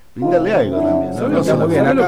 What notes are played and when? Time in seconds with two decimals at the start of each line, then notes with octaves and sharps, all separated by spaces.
0.23 C3 E3 A3 C4 D#4 F4
0.72 F2 C#3 F#3 A#3 D4 E4
1.21 C#3 E3 G#3 C4
1.70 E2 C3 F3 E4 F#4